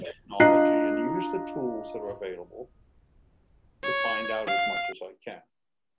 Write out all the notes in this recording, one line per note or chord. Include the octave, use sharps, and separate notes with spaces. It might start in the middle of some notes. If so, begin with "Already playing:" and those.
D4 F4 D#5 A#5 F#6 C7
C#5
F5